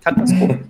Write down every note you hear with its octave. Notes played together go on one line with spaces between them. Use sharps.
C#4
A3
B3
F#3